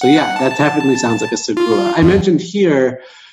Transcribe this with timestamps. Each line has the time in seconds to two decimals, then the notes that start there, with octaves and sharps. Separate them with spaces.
0.01 F#5
0.36 A5
1.57 F4
2.02 F2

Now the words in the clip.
So yeah, that definitely sounds like a segula. I mentioned here.